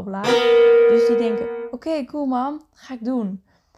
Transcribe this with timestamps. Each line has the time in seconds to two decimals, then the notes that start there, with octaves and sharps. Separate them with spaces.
0.24 A#3 B3 A#4